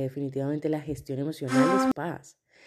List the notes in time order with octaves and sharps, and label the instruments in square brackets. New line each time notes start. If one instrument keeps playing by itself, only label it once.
[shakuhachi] C4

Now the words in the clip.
definitivamente la gestión emocional es paz.